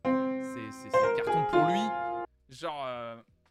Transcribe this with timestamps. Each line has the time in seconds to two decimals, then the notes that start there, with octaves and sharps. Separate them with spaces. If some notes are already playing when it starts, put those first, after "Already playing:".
0.05 C4
0.94 C5
1.03 A#4
1.27 G#4
1.53 F4